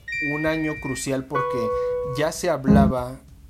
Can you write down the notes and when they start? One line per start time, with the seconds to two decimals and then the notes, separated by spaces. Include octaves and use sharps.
0.08 A#6 D7
1.35 B4 C#6
2.68 B1 F2 D#3 F3 G#3